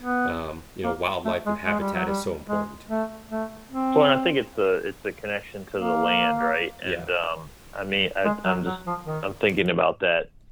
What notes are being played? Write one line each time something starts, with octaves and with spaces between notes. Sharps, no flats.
B3
A#3
A3
G#3
G#3
G3
F#3
G3
G#3
A3
A3
C4
A#3
G#3
F#3
F#3
F3
D#3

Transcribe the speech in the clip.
um, you know wildlife and habitat is so important. Well, and I think it's a it's a connection to the land, right? And Yeah. um, I mean, I, I'm just I'm thinking about that